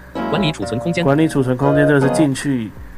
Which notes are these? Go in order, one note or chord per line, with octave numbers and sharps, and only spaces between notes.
F#3 G#3 A#3 C#4 E4
A#2
F4 B4 D#5
C#3 F3 F#3 B3 G#4 D#5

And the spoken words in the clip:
管理储存空间管理储存空间，这个是进去，